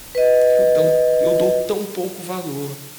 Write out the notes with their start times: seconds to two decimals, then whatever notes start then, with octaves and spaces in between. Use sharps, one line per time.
0.15 B4 D#5